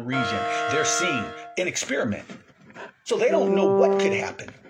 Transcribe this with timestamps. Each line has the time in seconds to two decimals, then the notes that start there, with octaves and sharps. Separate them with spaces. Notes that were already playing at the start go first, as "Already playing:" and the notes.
0.13 D#3 E5 F5
3.30 G3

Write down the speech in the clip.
region. They're seeing an experiment. So they don't know what could happen.